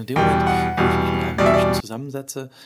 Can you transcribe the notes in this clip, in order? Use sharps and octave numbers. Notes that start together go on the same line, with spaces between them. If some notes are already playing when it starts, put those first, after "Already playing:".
E2 B2 G3 G5
F#5
E2 B2 G3
E2 B2 G3 D5
E5
D5